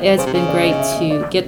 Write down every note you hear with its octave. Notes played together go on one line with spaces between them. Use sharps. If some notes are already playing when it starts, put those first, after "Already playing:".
C#3 C5
C3
C#3 C5
D5
D#5
E5
D#5
D5